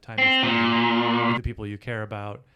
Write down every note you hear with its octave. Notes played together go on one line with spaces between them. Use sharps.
C4
A#2